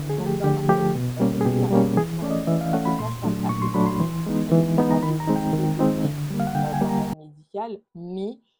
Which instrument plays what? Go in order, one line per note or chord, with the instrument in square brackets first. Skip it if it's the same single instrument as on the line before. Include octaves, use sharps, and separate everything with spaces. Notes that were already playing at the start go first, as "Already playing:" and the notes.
Already playing: [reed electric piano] D3
G#4
F3 A3
G4
D3 G4
F3 A3 G4
B2
G3 A#3 C#4
G#4
B2 G4
G3 A#3 C#4
E3 G#4
A3 C#4 D5
D#5
E3 E5
F5
A3 C#4 F#5
B5
A#2 C6
F#3 A3 D4
A#2 C#6
C6
F#3 A3 D4 B5
C6
E3
G#3 B3 D#4
E3
G#3 B3 D#4
A#5
D#3 B5
A#5
G#3 C4 D#4
G5
D#3
G#3 C4 D#4
D3
G3 A#3
F5
F#5
D3 G5
G5
G#5
G3 A#3
A#5